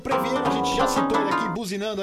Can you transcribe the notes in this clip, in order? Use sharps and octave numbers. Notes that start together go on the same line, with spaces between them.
E2 A#3 C4
D4
E2 B3 C#4
E2 C4 D4
C#4 D#4
E2 D4 E4
D#4 F4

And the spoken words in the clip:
Previeiro, a gente já citou ele aqui, buzinando